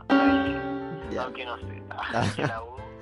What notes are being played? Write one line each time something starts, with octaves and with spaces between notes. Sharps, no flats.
C#4 G4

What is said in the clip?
ahí sí. Ya. Aunque no sé. Ah. la U,